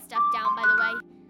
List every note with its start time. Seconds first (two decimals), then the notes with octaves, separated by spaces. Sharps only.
0.15 D6
0.45 C6
0.64 F#6
0.78 F6